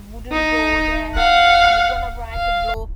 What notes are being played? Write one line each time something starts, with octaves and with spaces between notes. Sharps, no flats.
D#4
F5 F#5
F5